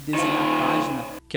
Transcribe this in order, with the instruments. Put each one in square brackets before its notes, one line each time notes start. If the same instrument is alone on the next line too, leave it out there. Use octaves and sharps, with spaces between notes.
[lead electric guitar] D#3 F4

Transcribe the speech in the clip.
desenhar a página, que